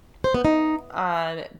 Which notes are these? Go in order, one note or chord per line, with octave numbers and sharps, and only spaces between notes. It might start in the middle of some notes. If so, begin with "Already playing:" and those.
C5
B3
D#4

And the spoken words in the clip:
um